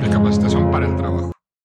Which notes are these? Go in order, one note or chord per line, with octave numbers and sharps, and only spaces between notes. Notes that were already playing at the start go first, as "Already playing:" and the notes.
Already playing: F2 G#2 C#3 G#3
F2 C#3